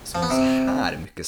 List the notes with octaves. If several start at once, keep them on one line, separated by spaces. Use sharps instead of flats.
F3
B3
C3